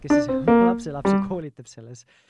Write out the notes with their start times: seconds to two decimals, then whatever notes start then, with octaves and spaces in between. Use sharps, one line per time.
0.10 D4
0.28 C4
0.48 A#3
1.05 G3